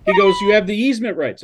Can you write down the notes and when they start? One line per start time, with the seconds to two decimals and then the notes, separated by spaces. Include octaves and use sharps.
0.07 D#5
0.13 A#5
0.19 D6
0.25 B5